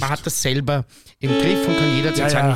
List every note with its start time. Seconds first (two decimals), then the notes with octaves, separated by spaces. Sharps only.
1.26 C#4 A4
1.66 E4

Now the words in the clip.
Man hat das selber im Griff und kann jederzeit Ja, sagen, ja.